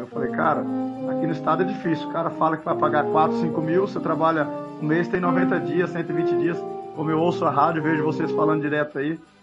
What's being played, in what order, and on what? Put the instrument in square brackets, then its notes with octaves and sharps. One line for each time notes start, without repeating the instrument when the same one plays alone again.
[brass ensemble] A#2 G#3 A#3
C4
D3 G#3 C4
C4
D3 F3 G#3 D4
D#4
A#2 G#3 F4
G#4
A#3
C3 G3 C4
D4
D3 F3 G#3 D4
A#3
C3 D#3 G3 C4
F4
F4
A#2 F3 G#3 F4
G4
A#2 G3 G#4
G4
G4
C3 G3 A#4
G#4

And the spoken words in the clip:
Eu falei, cara, aqui no estado é difícil. O cara fala que vai pagar 4, 5 mil, você trabalha um mês, tem 90 dias, 120 dias como eu ouço a rádio, vejo vocês falando direto aí,